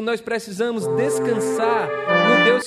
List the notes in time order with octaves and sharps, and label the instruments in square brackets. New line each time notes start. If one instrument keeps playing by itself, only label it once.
[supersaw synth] C3 [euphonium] A4
[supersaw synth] G#4 D5
[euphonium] F3 [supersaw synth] G3 D4 B4 [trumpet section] D5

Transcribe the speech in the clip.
nós precisamos descansar no Deus